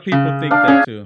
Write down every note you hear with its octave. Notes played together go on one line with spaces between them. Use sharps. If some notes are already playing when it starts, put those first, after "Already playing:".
C#3
D4 F5
C#4 G#4